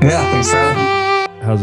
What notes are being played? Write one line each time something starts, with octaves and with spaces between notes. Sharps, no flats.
G4
A4
G4